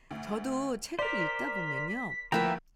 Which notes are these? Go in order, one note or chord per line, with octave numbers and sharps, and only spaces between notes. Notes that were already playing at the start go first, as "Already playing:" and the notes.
D2
A#4 C5 D5 B6
D2 F3 A#3 E4 B4 E5 G5 A#5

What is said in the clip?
저도 책을 읽다 보면요.